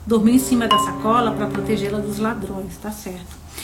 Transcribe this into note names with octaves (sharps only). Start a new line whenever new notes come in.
C#3 G3
C6